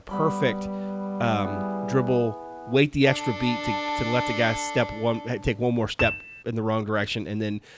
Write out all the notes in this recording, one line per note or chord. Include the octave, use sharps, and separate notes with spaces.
G3 B3 B5 D6
B3 E4 G#4
D4 A4
E7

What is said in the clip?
perfect um, dribble, wait the extra beat to to let the guy step one, take one more step in the wrong direction, and then